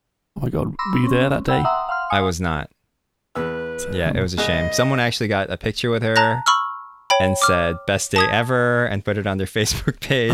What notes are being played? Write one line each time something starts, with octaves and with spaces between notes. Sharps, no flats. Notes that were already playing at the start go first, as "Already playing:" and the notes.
B5 C6 D6 E6 A#6
C4 C#4
F#5 G5 B5 E6
E5 F#5 A#5 C6 D#6 E6
F5 F#5 C6 F6
F5 G#5 D#6 C#7
E2 B4 E6
C2 G#4 D#5 F#6
A5 A#5 F#6 A#6
B5 C#6 E6 F6
C#5 G5 B5
D6 F6
A5 D#6 G#6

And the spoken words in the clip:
Oh my god, were you there that day? I was not. Yeah, it was a shame. Someone actually got a picture with her and said best day ever and put it on their Facebook page.